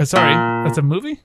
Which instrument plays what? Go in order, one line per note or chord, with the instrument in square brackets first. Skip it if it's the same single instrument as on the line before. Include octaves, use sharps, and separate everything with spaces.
[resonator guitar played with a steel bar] A#2